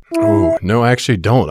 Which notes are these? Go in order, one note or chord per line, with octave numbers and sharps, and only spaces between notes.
E4